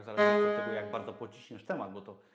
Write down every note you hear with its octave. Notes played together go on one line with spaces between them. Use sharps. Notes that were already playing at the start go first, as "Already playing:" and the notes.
G#3